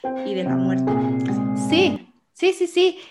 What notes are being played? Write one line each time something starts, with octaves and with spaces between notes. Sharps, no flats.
C4 G5
C3
A#2 G#4
G#3
G2